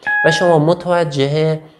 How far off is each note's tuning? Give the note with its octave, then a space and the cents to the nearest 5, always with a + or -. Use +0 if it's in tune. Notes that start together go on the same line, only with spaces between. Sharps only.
G#5 +5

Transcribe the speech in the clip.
و شما متوجه